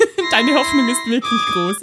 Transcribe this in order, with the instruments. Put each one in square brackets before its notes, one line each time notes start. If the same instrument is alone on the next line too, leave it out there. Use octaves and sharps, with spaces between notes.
[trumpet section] E4 C6 [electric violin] A#6 C7
[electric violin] D6 G#6 [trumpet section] D#6